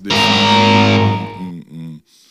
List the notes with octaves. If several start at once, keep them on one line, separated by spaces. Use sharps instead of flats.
G#2 A#4